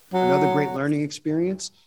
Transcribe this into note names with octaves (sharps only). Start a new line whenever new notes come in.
F#3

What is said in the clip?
Another great learning experience.